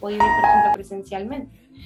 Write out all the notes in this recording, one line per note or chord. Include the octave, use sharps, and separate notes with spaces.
A#5
G#5